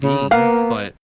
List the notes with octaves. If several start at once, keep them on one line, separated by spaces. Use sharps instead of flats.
C#3
A#3 B3 F5 F#5